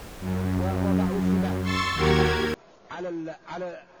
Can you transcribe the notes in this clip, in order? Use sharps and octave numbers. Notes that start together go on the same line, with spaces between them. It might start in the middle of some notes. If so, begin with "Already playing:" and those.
F#2
C6 C#6 E6 A6
D#2 F#4 G4 A#4 G#6